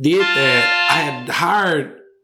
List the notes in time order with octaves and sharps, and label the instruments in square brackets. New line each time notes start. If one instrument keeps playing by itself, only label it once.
[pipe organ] F4 F5 A5 C6